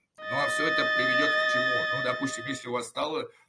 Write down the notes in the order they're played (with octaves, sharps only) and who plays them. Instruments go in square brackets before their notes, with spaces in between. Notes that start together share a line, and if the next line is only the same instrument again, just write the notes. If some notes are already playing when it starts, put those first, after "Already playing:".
[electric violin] D#5 A6